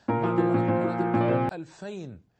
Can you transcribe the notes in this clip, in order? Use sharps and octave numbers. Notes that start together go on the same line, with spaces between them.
A#2 A#4
F3
F3
A#2
A#2 C5
F3
F3
A#2
D5
C3 C5